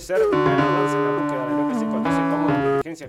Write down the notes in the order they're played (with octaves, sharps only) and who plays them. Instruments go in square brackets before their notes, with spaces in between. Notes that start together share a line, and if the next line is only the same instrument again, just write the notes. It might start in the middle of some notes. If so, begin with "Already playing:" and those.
[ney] A4
G#4
[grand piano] D3 [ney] F#4
[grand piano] C#3
[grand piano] D3 [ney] G#4
[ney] F#4
G#4
G#4
D4
D4
B3
A3
[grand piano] E3 [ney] C#4
[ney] D4
[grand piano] C#3
[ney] G#4